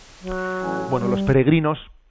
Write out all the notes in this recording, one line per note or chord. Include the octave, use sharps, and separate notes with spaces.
F#3
A1 G#5
G3